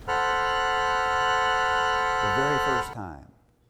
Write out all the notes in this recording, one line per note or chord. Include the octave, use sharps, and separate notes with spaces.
A4 C5 F#5 B5 F6 F#6